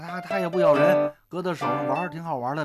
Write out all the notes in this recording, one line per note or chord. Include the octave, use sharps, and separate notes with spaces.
F5
E5
D5
D3 G3 B3 D4 E5
D3 G3 B3 D4 F5
A5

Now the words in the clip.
它它也不咬人，搁在手上玩儿挺好玩的。